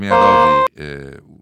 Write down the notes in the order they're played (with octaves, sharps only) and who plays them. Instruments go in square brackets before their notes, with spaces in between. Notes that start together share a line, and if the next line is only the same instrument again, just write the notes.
[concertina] A#3 C5